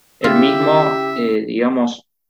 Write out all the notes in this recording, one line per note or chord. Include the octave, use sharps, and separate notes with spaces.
C#3 E4 F4 G4 E5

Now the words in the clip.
el mismo, eh, digamos,